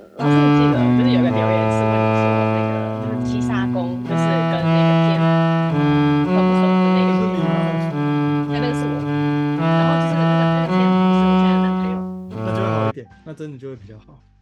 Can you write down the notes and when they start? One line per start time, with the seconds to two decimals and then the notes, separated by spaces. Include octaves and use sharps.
0.22 D3
0.77 B2
1.32 A2
2.97 B2
4.08 E3
4.63 E3
5.18 E3
5.73 D3
6.29 F#3
7.39 E3
7.93 D3
8.48 D3
9.04 D3
9.60 E3
10.14 E3
10.70 F#3
12.35 A2